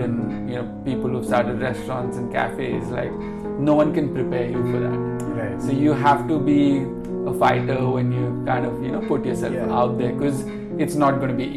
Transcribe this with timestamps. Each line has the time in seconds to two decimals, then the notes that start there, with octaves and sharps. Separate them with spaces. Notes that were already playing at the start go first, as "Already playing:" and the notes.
Already playing: C#3
0.18 G#2
0.54 G#2
0.91 A3
1.27 G#2
1.64 A#3
2.00 G3
2.35 A#3
2.72 E2
3.08 G#3
3.45 G#3
3.81 F3
4.17 F3
4.54 B2
4.90 A#3
5.26 D4
5.62 B2
5.99 A#2
6.35 F#3
6.71 A#3
7.08 F#3
7.43 B2
7.81 B2
8.17 D4
8.54 A#3
8.89 A3
9.26 F3
9.61 A3
9.98 C3
10.35 G#3
10.71 F3
11.07 C#4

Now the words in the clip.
and you know people who've started restaurants and cafes like no one can prepare you for that Right. so you have to be a fighter when you kind of you know put yourself Yeah. out there because it's not going to be